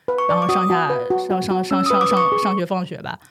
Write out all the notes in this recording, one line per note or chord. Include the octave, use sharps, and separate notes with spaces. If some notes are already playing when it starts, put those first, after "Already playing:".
B4
C#6
D5
D6
F#4 D#6
F#4
B4
F#4
F#4
F#4
C#4 E6
D#6
B4
D6
B4
C#6
G#4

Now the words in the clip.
然后上下上上上上上上学放学吧。